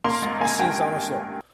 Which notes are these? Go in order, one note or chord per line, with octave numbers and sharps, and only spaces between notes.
A#3 C6
G#1
A#3 G#5
G2 G5